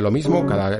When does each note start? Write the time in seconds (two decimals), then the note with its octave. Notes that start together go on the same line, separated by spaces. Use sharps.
0.24 C#3 F#3 D4
0.40 C#4